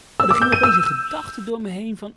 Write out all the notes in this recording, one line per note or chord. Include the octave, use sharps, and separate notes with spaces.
E6
D6
G6
D#7
E6